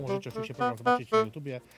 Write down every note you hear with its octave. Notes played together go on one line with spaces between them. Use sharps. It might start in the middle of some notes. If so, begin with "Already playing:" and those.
G3
A3
B3
B3
A3